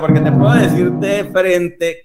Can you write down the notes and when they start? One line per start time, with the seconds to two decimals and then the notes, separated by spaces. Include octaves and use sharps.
0.09 D#3
0.24 C#3
0.33 B2
0.39 C#3
0.54 D#3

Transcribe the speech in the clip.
porque te puedo decir de frente